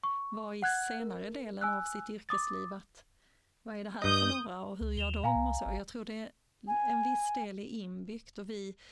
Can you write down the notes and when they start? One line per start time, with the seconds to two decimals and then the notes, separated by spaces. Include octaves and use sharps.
0.03 C#6
0.62 F#5 F#6 G#6
1.00 A#4
1.61 G#5 E6 F#6
2.29 D6 D#6 A6
4.02 G2 D#5 D#6 G6
4.81 C#2
4.97 D#2 E7 F7 G7
5.24 A#2 F5 G#5 A#5
5.36 C2
5.66 G#1
6.68 G#5